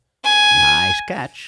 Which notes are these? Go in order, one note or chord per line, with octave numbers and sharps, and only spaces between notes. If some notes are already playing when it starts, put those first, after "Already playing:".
G#5